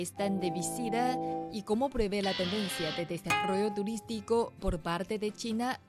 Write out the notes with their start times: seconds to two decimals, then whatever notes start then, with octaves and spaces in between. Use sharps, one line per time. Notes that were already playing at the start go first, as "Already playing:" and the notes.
0.18 A1 E3 G5
2.24 C#3 B4
2.43 C2 F3
2.67 C#3 C4
3.30 G#4